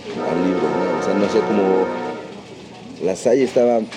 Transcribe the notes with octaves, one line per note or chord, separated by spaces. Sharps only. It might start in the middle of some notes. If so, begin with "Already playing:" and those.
F3 F#3 B3 D#4 A4 A#4